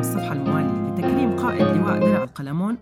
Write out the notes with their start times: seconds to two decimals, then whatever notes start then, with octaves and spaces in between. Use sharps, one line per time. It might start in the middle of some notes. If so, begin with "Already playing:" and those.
Already playing: A#2 F3 C4 D#4
0.17 F5
0.31 F5
0.45 G#2 F3 G#3 C4
1.02 F#2 D#3 F#3 C4 F4
1.48 D#5
1.59 G#2 F3 G#3 D#4 C#5
1.87 C5
2.01 C5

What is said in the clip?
الصفحة الموالية لتكريم قائد لواء درع القلمون